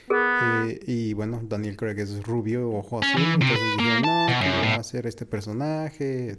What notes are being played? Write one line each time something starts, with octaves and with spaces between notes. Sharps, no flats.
B3 G#4 A#4
C#4
E3
C3
B4
A#3
A5
B2
F#2
A2